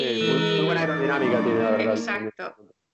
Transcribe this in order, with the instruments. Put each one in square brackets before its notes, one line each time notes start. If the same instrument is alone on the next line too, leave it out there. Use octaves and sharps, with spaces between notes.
[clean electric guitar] E3 [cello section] A#4 D#5
[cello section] D4 D#4 D5
[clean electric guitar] F#2 A2
A#3